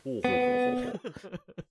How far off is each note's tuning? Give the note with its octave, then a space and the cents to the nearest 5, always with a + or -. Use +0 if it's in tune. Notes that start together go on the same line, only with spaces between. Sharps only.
B3 +15